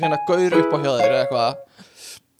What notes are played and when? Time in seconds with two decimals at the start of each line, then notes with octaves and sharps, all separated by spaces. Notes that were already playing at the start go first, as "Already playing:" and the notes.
0.03 G#5
0.52 E4 G#4 B4
0.99 C#5 F5